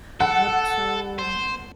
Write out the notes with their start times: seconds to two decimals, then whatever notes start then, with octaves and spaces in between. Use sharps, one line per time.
0.20 A4 F#5
1.19 C5